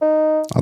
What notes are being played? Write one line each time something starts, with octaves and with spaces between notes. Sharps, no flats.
D#4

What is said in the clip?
I